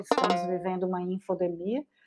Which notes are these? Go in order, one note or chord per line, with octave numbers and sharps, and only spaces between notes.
D4
C4
G#3
F3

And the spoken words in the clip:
Estamos vivendo uma infodemia,